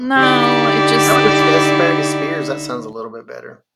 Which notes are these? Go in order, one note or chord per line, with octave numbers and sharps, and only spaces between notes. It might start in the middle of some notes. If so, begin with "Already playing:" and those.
D3 D#4 E4 G4 D5